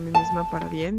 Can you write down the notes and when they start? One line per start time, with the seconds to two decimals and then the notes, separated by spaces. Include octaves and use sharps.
0.15 A5